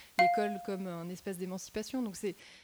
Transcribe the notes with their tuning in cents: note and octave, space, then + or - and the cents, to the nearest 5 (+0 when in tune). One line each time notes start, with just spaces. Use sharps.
F5 +5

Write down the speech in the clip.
l'école comme un espace d'émancipation. Donc c'est